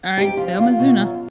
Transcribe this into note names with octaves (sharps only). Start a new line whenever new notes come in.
G#2 G4
F3 F4
E2 F4
B2
F#2